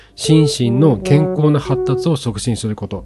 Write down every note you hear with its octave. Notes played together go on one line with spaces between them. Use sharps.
A4
G3
F#3
D3
F#4